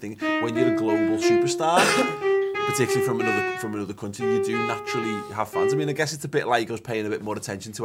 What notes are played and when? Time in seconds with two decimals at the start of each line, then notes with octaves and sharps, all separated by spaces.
0.22 D#4
0.55 E4
0.88 E4
1.22 F4
1.89 G#4
2.21 G4
2.55 G#4
2.87 G4
3.21 F#4
4.20 G4
4.53 G#4
4.87 G#4
5.53 G4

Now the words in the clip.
thing when you're a global superstar. Particularly from another from another country, you do naturally have fans. I mean, I guess it's a bit like us paying a bit more attention to